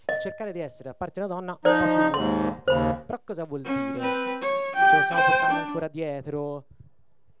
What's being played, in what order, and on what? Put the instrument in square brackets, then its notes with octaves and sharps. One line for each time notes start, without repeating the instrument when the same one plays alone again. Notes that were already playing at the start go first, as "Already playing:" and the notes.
[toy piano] D#5
[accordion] F3 D#4 [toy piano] C5 D5
[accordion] D#2 G#2 [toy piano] C6
[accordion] D#2 C#3 [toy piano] C5 B5
[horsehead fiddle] C#4
C4 B4
C#5
G4 G5
C5 G5
D4